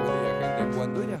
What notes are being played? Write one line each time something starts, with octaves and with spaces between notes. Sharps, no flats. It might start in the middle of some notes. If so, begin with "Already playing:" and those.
Already playing: C#3 G#3 F#4 G#4 B4
C#5
C#5
F5
B2 G#3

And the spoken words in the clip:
buen día gente, cuando era